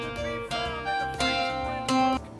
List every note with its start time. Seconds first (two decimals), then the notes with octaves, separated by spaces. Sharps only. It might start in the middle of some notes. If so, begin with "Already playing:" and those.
Already playing: A#3
0.17 D5
0.51 A#3 F5
0.85 G5
1.19 C4 F5
1.89 C4